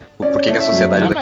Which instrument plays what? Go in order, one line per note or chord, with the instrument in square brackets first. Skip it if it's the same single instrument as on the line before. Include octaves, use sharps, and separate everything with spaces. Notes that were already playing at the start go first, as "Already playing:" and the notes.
[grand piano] C#4 D5
A3
E5
F#2
E3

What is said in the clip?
Tipo, Por que, que a sociedade é Também.